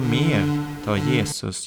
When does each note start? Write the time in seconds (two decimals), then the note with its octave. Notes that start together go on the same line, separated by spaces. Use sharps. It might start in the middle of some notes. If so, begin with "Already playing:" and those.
Already playing: D3
0.97 D3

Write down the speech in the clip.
mer tar Jesus